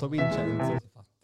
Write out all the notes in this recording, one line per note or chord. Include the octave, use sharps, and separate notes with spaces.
E2 E5
G#3
E3
C3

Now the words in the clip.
Sono Vincenzo.